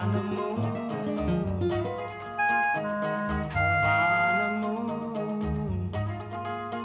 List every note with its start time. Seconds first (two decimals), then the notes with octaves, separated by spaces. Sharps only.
0.01 G#2
0.15 F#4
0.31 F#4
0.56 A2
0.75 E5
0.92 C3
1.06 D4
1.28 F3
1.47 D2
1.61 F4
1.85 B4
2.39 G#5
2.83 G#3
3.56 F5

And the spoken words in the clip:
Havana moon, Havana moon.